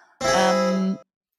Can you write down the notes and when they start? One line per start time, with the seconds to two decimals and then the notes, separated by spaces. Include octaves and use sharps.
0.21 C4
0.24 E4
0.28 G#4